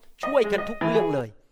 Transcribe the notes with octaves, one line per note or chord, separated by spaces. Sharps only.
D#5
G#3
D#5
E3
G#4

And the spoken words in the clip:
ช่วยกันทุกเรื่องเลย